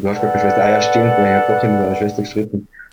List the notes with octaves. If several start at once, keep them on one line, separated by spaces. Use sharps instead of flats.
A4 B4 D5 F#5